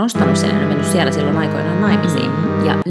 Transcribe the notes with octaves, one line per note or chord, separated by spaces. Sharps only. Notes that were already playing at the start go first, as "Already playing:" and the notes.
G2 E3 G#3
G#3
G2 E3
G#2 D#3
G#2 D#3 G#3
A#3
G2 D#3